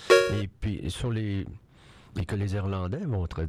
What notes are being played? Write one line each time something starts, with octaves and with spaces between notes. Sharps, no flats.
F#4 A#4 C#5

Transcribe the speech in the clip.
et puis sur les et que les Irlandais vont